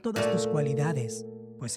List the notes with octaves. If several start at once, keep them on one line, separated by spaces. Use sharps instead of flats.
A#2 A3